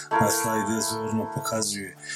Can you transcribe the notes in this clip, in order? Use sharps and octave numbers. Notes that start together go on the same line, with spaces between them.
A3 E4 A#4 F5